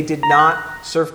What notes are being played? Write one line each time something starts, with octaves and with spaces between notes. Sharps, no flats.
A#5
A#6
F#6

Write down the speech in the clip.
did not serve